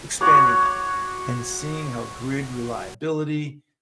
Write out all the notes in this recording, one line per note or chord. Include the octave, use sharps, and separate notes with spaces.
F#4 C#5 F#5 D6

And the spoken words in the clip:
expanding them and seeing how grid reliability,